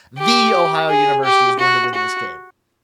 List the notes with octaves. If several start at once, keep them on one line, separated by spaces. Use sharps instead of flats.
G4
G#4
G4
F#4
F#4